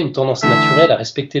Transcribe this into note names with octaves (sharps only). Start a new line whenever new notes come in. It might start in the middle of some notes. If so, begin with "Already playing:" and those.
D3 E3 A3 E5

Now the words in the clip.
une tendance naturelle à respecter